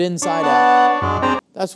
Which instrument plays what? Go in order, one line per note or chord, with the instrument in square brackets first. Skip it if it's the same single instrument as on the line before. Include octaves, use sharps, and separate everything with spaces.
[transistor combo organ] D4 C#5
[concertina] B3 F#5 A5
[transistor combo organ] F#2 D4 [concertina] G#3
[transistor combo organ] C4 D4 G#4 [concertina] C5 G5 A#5